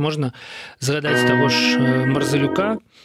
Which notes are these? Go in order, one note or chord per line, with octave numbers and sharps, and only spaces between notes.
B2 D#4
B3
F#1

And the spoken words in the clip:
можна згадаць таго ж марзалюка